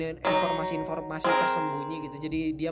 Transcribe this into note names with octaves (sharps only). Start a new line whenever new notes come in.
F#3 D#4
C4 G#4 A#4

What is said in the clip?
informasi-informasi tersembunyi gitu. Jadi dia